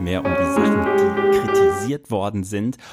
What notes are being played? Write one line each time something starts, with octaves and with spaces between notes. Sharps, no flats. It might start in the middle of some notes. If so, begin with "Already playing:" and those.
Already playing: C#3
C#4
G#3
G4
G4
G4